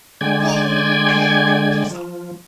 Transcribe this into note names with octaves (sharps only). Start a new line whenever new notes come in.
D3 G#3 D5 G5 G#5 G#6
F3